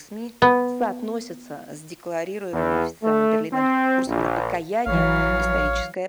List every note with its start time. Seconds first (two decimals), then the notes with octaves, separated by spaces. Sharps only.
0.42 B3
2.53 E2
3.02 A3
3.53 C4
4.08 A#1
4.86 A1 E3 F#3 C#5 F5